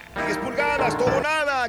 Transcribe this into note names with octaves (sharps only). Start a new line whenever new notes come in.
G3 A#3 D#4 E4
A#4
A#2 D3 D#3 G#3
A#1 G2 B3 E4 D5 A5